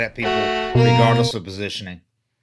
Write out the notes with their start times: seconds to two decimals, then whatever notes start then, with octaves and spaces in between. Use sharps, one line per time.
0.22 A3 F#4
0.75 B2 A#3 A#4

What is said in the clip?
at people regardless of positioning.